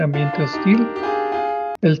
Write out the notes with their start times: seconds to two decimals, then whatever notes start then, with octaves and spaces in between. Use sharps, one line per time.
0.13 D4 F4
0.33 D4 F4
0.53 D#4 G4
0.73 G4 A#4
0.96 G4
1.03 F4 G#4
1.32 F4 G#4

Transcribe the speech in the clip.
ambiente hostil. El